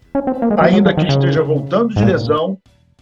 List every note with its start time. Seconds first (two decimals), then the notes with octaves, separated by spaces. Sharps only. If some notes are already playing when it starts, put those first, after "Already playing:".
0.15 C#4
0.27 C4
0.42 A#3
0.51 G#3
0.61 F#3
0.73 F#3
0.86 F3
0.97 D#3
1.09 C#3
1.96 G#2
2.03 A#2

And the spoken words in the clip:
ainda que esteja voltando de lesão,